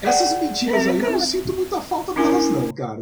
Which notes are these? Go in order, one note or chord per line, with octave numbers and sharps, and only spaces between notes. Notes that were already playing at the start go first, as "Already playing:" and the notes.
G#4 D5 F#5 G5
C4 E5
C#4 D4 E4 A#4 G#5